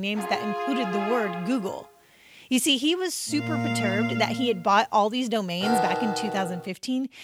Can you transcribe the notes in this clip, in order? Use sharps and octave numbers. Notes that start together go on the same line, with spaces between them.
F4 G#4
A#2 F5
B2 D#3 B3 F5 D6